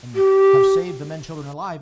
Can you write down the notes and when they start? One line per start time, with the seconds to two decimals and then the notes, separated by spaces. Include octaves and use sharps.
0.15 G4